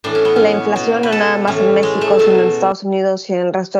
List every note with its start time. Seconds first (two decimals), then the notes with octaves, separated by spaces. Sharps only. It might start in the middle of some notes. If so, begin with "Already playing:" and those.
0.04 A2 E3 D4
0.15 C#4
0.25 B3
0.36 C#4
0.76 B2
1.03 B4
1.12 A4
1.47 A2 E3 C#4
1.83 G#3
2.01 A3
2.19 B2 A3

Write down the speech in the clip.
la inflación, no nada más en México, sino en Estados Unidos y en el resto